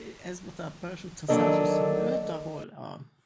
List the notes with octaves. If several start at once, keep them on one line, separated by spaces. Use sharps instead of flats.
D#3 F#3 A#3 D4 A4 D#5